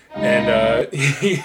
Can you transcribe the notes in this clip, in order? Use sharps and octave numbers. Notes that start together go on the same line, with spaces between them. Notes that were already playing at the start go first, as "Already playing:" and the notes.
C#2 G3 D#4 F5